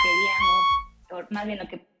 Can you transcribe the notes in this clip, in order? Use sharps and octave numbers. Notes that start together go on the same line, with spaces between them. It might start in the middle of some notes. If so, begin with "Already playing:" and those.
Already playing: C6
C#6